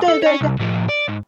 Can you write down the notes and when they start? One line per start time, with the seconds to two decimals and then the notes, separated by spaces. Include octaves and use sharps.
0.08 A4
0.22 C#5 G#5
0.41 C2
0.59 A2 F3
0.89 D5
1.08 G#2